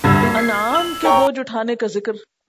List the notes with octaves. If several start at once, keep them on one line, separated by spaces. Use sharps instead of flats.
D2 G2 G3 E6 G#6
A#3
G#6 C7
E6 F#7
A#4 C#5 G5 A#5 C#6